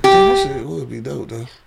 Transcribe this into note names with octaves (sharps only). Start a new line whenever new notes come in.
G4